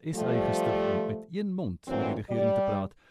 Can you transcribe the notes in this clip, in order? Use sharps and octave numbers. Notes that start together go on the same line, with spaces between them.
F3 G3 A3
A#2 D3 E3 F#3 C4
G3 D5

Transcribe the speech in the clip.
SA gestig om uit een mond met die regering te praat